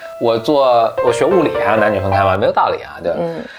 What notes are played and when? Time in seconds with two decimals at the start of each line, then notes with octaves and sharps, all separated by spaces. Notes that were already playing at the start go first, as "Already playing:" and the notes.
Already playing: E5
0.98 C5
1.07 A#4 D5
1.31 A4 C5
1.55 A#4 D5
1.77 C5 E5
2.12 E5 G5